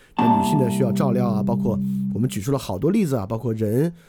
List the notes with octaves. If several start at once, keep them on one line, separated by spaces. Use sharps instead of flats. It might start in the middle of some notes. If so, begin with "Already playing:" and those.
C2 A#3 A5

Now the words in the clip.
那女性呢需要照料啊，包括我们举出了好多例子啊，包括人